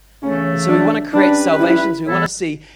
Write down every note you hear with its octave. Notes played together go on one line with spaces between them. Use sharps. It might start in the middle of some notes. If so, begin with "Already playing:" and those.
C#3 E3 A3 C#4
D4
G3 C#4 D4 G4 B4
E4
A2 E3 B3 E4 A4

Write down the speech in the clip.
And so we want to create salvations. We want to see